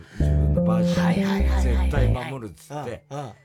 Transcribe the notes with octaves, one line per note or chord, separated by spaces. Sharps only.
D2
F3
F3
G3
C2
A1